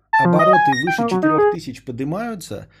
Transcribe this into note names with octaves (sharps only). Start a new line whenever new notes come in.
A5
F3
D#5
G#5
A#6
G5
A#3
F#3
D#4
G#4